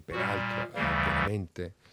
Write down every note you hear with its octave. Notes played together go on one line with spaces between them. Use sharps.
A#2 G3 F#4
D2 C#3 E3 G3 A#3